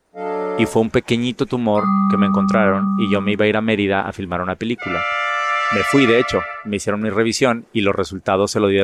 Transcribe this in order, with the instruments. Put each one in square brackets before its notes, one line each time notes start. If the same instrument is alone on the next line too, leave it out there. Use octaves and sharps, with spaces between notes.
[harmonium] F#3 D4 A4 D#5 F5
[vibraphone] G3 D6 D#6
[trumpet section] A4 D5 E5 F5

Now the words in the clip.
y fue un pequeñito tumor que me encontraron y yo me iba a ir a Mérida a filmar una película. Me fui, de hecho, me hicieron mi revisión y los resultados se,